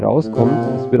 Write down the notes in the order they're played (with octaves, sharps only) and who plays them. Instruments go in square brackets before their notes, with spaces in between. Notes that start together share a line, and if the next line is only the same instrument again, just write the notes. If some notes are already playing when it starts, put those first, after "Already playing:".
[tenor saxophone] A2
C3
A#2
C3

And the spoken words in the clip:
rauskommt. Es wird